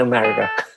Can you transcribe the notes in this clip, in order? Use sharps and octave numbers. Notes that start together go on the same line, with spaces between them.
F#3 G#4
A4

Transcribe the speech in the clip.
america